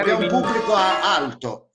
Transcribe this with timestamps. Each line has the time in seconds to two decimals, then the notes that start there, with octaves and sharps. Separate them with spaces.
0.03 D6 D#6 G#6
0.21 C#5 D5 F6
0.43 F3 A3 D#6 A6
0.77 E4 F4 D#5
0.90 G5 C6 C#6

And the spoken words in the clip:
Abbiamo un pubblico alto.